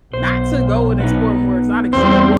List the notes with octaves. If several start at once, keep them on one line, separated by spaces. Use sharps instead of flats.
B1 C5
B3 D#4
E2 G3 C4